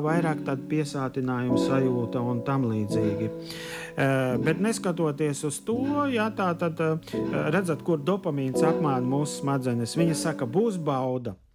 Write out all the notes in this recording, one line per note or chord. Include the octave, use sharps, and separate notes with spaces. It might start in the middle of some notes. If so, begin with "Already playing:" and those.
D3 F#3 C#4
F#3 C#4 E4 B4
E3 A3 E4 B4
C#3 G3 B3 E4 A4
A2 G3 C#4 E4
B2 G3 B3 E4 A4
F#3 B3 E4 B4
G3 D4 A4 C#5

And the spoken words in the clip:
vairāk tāda piesātinājuma sajūta un tam līdzīgi. Uh, bet neskatoties uz to, ja, tā tad uh, redzat, kur dopamīns apmāna mūsu smadzenes, viņa saka, būs bauda.